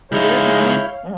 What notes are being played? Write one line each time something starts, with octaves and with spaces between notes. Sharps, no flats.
C#2 G#3 D#4 E4 C#5 F5 F6 G6